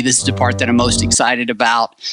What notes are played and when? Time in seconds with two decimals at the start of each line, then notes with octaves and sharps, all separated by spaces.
0.20 G2
0.78 F#1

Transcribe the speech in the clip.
This is the part that I'm most excited about,